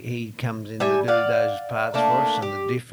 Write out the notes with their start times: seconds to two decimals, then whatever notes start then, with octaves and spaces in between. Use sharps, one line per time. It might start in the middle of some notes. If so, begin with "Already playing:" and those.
0.80 G3 E5 G#5
1.08 D5 F5 F#5
1.94 A3 A#3 D4
2.42 G4